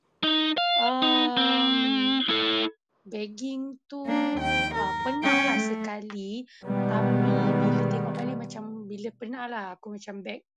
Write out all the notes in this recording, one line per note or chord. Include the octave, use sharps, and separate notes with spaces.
D#4
F5
D#4
C4
E4 A4
A#3 D4
D#2 G5
A#4
C#4 G5
A3
B2 D#3 G3 G#3 B3